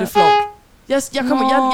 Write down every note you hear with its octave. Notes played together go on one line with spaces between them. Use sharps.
G#4